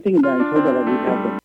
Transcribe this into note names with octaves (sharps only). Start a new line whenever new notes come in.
F4
D4
C4
C4
A3
G3